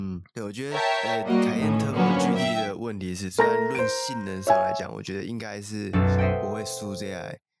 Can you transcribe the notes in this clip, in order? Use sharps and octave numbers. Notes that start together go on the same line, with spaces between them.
A#4 C#5 E5 G5 A5
G3 A#3 F#4 D#5
A1 A2 D#3 C#4
D3 F3 F#3 A#3 B3 C#4
E5 G5
A3 A#4 A#5 A#6
C5 D7
C#5 E5 G#5
B1 F#2 F#3 A4
C5 D#5 E5 F#5 G5